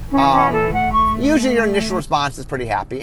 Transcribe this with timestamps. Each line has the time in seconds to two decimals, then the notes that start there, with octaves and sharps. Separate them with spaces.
0.11 E3 C#4
0.32 C#4
0.52 A4
0.71 A3 F#5
0.92 C#6